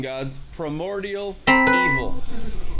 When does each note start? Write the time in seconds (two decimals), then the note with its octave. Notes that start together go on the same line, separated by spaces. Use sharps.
1.47 C4 A#5 B5 B6
1.67 B4